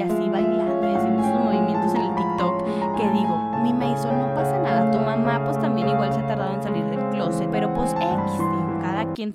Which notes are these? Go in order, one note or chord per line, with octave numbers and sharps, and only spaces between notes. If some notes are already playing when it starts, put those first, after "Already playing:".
Already playing: F3 F5
G#3 E5
F3 E5
C#4 F5
F5
A2 F#5
G#5
C#4 G5
G#3 G#5
A5
F3
A#5
F3
B5
C#4 C6
G#3
A#5
A2 G#5
A5
A3 G#5
C#3 A5
C#3 G#5
C#3 G5
G5
C#3 F#5
A3 F5
C#3 E5
C#3
A3
C#3 F5
C#3
C#3
G#3
C4
E3
C4 F#5
G#5
C4
A5
G2
B5
E3 C6
E3
C4